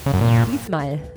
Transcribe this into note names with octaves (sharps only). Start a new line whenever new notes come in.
C#3
F#2
A#2